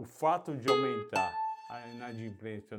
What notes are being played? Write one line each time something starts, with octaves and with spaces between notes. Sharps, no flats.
G#4
A5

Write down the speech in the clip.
O fato de aumentar a inadimplência